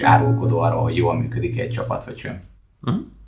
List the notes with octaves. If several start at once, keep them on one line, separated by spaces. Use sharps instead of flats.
A#2 C#4